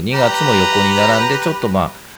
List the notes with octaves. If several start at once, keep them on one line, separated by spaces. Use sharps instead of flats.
G4 B4 A#5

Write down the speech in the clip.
2月も横に並んで、ちょっとまあ、